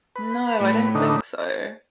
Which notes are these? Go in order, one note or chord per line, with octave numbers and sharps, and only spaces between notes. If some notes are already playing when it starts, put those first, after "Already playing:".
B4
A2
D3 A3 D#4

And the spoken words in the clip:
no, I don't think so.